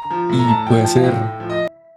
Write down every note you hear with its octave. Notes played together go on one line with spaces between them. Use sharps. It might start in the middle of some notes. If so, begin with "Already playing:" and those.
Already playing: A#5
F3
A2
A#5
A2 A5
F3 G5
G5
F3 A5
F5
A2 G5
A2
F3
D#5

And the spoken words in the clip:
y puede hacer